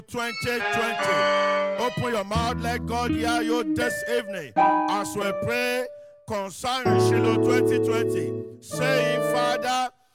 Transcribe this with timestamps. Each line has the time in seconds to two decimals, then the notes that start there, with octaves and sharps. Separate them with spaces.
0.23 E6 C#7
0.59 G#3 G#4 F5
0.99 D3 G3 F#6 G6 C#7
1.74 D#5 B5
2.35 E2
3.09 D#4
3.82 D5
4.56 D#4 G5 G#5 B5
5.21 D5
6.85 A2 A3 B3 F#4
8.73 D#3 A3 D4 D5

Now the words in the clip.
2020. Open your mouth, let God hear you this evening as we pray concerning Shiloh 2020, saying, Father,